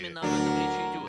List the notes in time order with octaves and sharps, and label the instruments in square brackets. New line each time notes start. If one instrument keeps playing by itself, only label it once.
[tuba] D2 [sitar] F#3 D4 [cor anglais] A#4